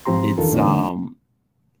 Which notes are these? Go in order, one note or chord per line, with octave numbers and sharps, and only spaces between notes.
G#2 F3 C4 G4 A#5 C6
E2 D#3 D4 F4 A4 A#4
A2 D3 E3 A#3 C#4 D#4
D3 A3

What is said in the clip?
it's, um,